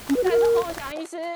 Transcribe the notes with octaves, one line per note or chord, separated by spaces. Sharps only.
C#4
B4
F#4
A#4